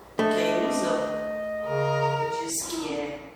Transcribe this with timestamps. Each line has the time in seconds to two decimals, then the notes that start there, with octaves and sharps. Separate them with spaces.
0.19 A3 D4 D#5
1.67 C#3 A#4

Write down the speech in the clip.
que é ilusão, e diz que é